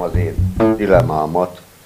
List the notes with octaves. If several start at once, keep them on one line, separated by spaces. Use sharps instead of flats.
G2
F#2
G2
A2
B2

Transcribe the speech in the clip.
az én dilemámat,